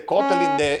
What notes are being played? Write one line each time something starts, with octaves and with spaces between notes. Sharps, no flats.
C#4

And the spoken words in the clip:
kotel in the